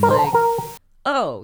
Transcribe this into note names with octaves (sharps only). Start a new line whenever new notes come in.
A#4
C5
A5
A#5
A#4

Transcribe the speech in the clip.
like, oh